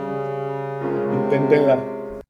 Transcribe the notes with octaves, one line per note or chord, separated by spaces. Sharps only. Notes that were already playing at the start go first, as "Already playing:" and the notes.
Already playing: C#3 G3
C3 G#3 C#4 F4 A#4
C#3
C3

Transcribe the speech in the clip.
Inténtenla.